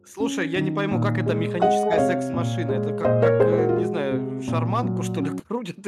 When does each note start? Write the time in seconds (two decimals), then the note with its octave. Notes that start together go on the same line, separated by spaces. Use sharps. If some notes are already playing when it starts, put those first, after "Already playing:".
0.20 C#4
0.56 D#3
0.91 A#2
1.26 G#3
1.62 G#3 D#5 F#5
1.92 D#5
1.98 C3 C#5 F5
2.33 A#2
2.69 G#3
3.04 A#2 C5 D#5
3.22 A#4 C#5
3.40 G#3 G#4 C5
3.52 C5
3.57 F#4 A#4
3.69 F4
3.76 G#3 F#4
4.11 C3
4.48 A#2
4.83 F#3
5.19 C#4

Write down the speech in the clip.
Слушай, я не пойму, как это механическая секс-машина? Это как, как, э, не знаю, шарманку, что ли, крутят